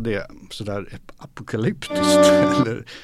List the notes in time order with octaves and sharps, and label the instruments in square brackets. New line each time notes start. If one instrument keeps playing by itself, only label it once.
[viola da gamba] F#2 D4 D5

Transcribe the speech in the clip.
det sådär apokalyptiskt eller